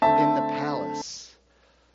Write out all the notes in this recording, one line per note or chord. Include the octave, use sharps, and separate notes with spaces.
D3 A3 C4 E5 A5